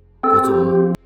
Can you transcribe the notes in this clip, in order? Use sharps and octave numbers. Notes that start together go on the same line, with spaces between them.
C4 A4
G4
F3
G4